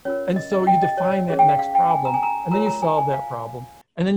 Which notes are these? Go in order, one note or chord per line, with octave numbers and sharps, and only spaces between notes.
C#4 F4 A#4 C#5
D#5
D#5
G5
D#5
C#5
C#4 G#4 C#5
G5
F5
F5
G5
G#5
A#5
G#5
A#5
F4 A#4 C#5 A#5
A#5
G#5
G#5
F5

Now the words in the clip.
And so you define that next problem and then you solve that problem and then